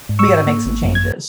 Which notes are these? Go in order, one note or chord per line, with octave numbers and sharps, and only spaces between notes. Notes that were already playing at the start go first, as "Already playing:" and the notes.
G#2
C#6 E6
G#2
A#3
G#1
F#2
G#6